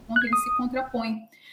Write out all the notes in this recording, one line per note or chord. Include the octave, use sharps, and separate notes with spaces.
F#6
G#6
C7
D#6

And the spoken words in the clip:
ponto, eles se contrapõem.